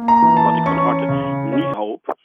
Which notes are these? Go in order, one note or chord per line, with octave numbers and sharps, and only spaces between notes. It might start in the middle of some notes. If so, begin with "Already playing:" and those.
Already playing: A#3
A#5
E3
A5
C#4 C#6
C#3
C#4